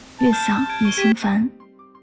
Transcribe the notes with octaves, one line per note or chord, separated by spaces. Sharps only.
A5
F6 G6 E7
G#6 D7
C#6 G7
G4 G#6 B6 E7